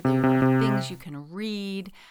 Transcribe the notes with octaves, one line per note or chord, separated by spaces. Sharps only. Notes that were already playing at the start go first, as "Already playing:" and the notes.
C3
C3
C3